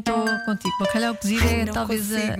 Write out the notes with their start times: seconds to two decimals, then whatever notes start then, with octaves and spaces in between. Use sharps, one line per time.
0.07 A#3
0.27 G6
0.65 B5
0.85 D5
1.41 E2